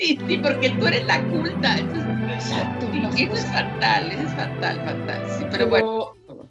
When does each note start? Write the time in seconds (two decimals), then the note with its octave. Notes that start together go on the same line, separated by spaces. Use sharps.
0.14 A2 G3 B3 B4
0.43 C5
0.72 C3 F#3 A3
1.30 F#2 E3 G3 B3
1.88 B2 A3 G5
2.17 A5
2.46 G2 F#3 B3 A5
3.03 E2 C3 G3 B3
3.32 G5
3.62 E2 D3 A3
3.91 F#5
4.19 C3 E3 A3 E5
4.77 A2 G3 B3
5.06 D5
5.36 F#2 F#3 A3